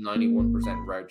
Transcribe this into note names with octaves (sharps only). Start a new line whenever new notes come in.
A#3
G#1
B5